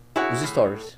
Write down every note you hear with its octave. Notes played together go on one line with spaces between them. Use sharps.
E4 F#4 G#4 C#5 F#5
A2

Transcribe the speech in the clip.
Os stories.